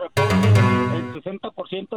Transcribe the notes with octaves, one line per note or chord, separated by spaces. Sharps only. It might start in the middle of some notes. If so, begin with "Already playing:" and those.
C#3
F#2
G#2
B2